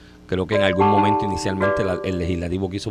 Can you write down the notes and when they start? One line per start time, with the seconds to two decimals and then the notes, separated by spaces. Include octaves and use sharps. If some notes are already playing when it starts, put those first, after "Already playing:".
0.52 F#4 D5
0.79 G4 A4 F#5 A5 C#6 D6
0.97 D#4 F#4 A5 C#6
1.61 F#4 G4 B4 D5 F5 D6